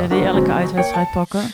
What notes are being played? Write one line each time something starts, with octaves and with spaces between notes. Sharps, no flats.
F#1 A#3 D4 F#4
B2 D3 F#3 G#3 C4
A#3 C#5 G5 C#7
A5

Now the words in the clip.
eh, die elke uitwedstrijd pakken.